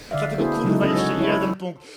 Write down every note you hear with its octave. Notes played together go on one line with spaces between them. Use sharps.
D3 D5 E5 F5
B3 D4 E4 F#4 G#4 C5
C#3 F#3 G#3 D#4 E4 A4
C#4 A4 D#5
F#4 C#5
D4 E4 C#5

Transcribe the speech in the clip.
Dlatego kurwa jeszcze jeden punkt.